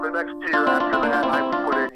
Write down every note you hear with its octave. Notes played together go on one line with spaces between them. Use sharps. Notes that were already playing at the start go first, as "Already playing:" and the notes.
Already playing: D4 F4
D4 F4
C4 E4
D4 F4
C4 E4
A#3 D4
D4 F4
C4 E4
C4 E4
D4 F4
C4 E4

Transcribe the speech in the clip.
the next tier after that, I would put in,